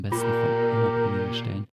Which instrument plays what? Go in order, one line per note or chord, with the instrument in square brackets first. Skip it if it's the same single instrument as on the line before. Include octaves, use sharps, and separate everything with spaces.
[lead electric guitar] A#2 [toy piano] F4 [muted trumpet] G4 [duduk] A#4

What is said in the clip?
besten von unabhängigen Stellen,